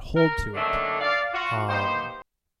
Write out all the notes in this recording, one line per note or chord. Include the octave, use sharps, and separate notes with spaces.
A#4
F#2 D3 D#3 A3 A#3 D4
D5 F5
F4 F#4
A#3 B3 D#4 G4 C5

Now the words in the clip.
hold to it, um,